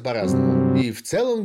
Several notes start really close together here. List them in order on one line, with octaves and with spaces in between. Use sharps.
F#3 C4 G2 C3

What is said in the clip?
по-разному. И в целом